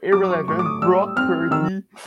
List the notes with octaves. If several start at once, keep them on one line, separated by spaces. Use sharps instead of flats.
F#3 D6
D6
C#6
A2 C#6
D6
D#6
G3 E6
C4 F6
D#3 E6